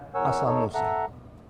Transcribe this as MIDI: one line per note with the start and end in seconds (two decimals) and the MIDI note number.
0.15 0.43 40
0.15 0.43 70
0.15 0.43 73
0.15 0.43 78
0.15 0.43 80
0.15 0.43 88
0.46 0.64 63
0.46 0.64 69
0.46 0.64 73
0.74 1.05 69
0.74 1.05 76
0.74 1.05 78
0.74 1.05 82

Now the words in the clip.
عصا موسى.